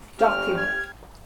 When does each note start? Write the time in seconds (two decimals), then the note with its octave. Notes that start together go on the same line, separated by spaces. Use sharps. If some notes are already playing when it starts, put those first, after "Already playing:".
0.19 G1 G4 F6
0.57 G#6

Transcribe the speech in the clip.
docking